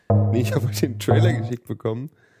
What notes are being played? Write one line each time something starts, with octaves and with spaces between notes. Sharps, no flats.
G#2
A2
A#2